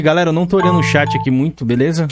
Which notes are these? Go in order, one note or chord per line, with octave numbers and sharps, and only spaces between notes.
A2 E3 A5
A5